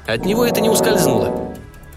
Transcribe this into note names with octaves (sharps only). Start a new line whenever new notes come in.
A1 B2 F#3 A#3